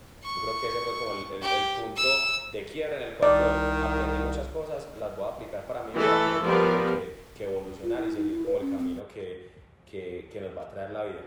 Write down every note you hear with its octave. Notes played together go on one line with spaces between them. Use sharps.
C#6
G4
E6
C2 D#3 D5
E3 A3 A4
F3 G3 B3 A#4
F4
E4
D#4
E4
B4
C#4
C4